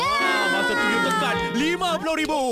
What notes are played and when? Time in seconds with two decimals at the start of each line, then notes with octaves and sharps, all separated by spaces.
0.20 C#4 F4 F#4
0.48 C#4 F4
0.76 C4 D#4 G#4
0.94 F#3
1.03 F3 G#3
1.32 A#4
1.87 F#3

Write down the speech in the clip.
Wah, masa tu you tekan RM50,000.